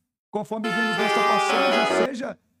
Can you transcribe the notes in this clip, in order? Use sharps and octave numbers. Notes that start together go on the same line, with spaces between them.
F4 A4
G#3 G4
F#3 G3 C#4
B3 E4 G#4
F#2